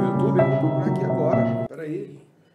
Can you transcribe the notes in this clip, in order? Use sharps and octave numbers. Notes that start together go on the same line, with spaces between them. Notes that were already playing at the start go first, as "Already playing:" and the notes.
Already playing: C#3 E3 G3
C#3
C3 E5
D#3
F#3
C3
A#2 E5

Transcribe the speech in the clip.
YouTube? Eu vou procurar aqui agora. Peraí.